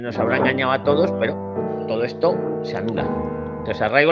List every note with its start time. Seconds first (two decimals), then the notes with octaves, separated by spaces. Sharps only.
0.14 G2 E3 G3 B3
0.85 G2 E3 G3 B3
1.56 D#3 F#3 A3
2.26 D#3 F#3 A3
2.97 E1 D#2 D#3 G#3 B3